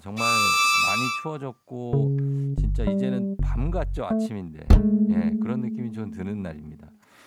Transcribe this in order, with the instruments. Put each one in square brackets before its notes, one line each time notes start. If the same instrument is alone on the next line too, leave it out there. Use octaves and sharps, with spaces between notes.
[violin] D6 E6
[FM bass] C#3
G1
G3
F#1
A3
[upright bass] G#3 A3